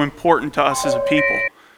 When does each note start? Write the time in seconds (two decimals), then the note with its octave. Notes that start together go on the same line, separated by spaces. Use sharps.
0.68 G5 C6
0.84 C#5 D5
1.17 A#6 B6 D7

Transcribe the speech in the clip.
important to us as a people,